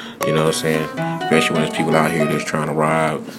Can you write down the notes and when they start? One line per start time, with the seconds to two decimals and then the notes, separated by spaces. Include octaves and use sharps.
0.21 C#5
0.47 B2
0.74 C4
0.97 E3
1.21 F#4
1.33 D#5
1.55 A3
1.77 G#5
1.91 F#4
2.20 D#5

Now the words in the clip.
you know what i'm saying especially when there's people out here that's trying to rob